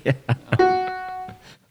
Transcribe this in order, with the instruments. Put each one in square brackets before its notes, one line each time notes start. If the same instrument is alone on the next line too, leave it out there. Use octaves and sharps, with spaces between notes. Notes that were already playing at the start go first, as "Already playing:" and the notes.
[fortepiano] F#4